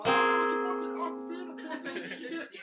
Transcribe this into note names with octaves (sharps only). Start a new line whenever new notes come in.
A#3 C4 G#4